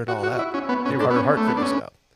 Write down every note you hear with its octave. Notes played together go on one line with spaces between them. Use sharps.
F#4
F#4
E4
C#4
B3
C#4
D4
B3
C#4
A3
B3
D4
C#4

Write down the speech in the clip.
it all out, and. Carter Hart figures it out.